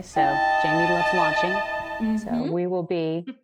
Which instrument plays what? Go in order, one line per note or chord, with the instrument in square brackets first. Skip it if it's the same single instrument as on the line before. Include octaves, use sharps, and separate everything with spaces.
[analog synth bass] E4 [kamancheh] D#5 A5 [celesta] G5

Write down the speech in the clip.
So Jami loves launching. Mm-hmm. So we will be